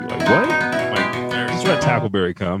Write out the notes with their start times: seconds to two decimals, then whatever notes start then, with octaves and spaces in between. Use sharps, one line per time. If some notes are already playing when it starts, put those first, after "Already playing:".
Already playing: B3
0.09 B2
0.20 E4
0.26 G#3 D#4
0.44 B2
0.50 D#4
0.60 B3
0.72 E4
0.79 B2
0.96 G#3 G4
1.13 B2
1.31 B3
1.48 B2
1.65 G3 G#4
1.82 D#3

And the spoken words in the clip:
Like what? Like Very just true. let Tackleberry come.